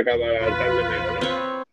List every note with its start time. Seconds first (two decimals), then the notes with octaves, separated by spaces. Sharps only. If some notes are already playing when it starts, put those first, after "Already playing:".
0.11 D#1
0.40 A#1 E2 F4 B4
1.21 C4 C#5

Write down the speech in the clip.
acaba hartándome o no.